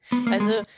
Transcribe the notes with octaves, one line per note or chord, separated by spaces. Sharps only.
B3
A#3
G#3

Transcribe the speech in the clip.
Also